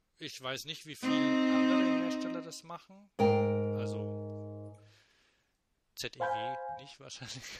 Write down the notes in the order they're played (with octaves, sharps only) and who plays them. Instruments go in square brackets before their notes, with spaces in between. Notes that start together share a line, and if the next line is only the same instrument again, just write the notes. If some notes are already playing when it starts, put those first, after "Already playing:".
[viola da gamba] C4 D#4
[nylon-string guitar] G#2 A#4 G5
[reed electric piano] C5 F5 G#5 B5 G6